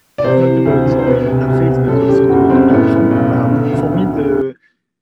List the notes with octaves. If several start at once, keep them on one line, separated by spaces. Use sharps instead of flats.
D5
C3 C5
E3
D2
D2
C5
B2 B4
C2
C2
B2
F#2 A4
D3 G4
F#1 F#4
F#1 C4
A2 B3
E3
B1
B1
D3
D2
D2
D3